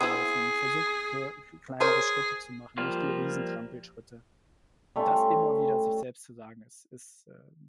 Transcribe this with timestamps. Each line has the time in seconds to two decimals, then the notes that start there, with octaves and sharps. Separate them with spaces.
0.01 B3 C4 E4 G#4
1.80 G#4 A#4 C5 C#5
2.78 F3 G3 A#3 F4
4.96 G3 A3 C#4 F4